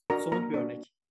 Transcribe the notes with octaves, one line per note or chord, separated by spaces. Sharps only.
D4 F#4 A#4 A#5
A#3 A#4 A#5
D4 F#4